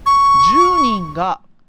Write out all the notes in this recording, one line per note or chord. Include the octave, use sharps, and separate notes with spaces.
C#6